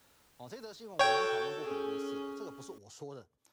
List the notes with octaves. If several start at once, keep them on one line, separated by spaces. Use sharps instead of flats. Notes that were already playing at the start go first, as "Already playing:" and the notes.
F#4 A4 C#5 G5
C#4 G#4